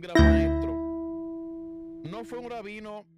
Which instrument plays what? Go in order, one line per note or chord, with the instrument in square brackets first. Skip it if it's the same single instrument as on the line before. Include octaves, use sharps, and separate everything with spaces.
[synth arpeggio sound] D2 G6 A#6 [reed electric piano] E4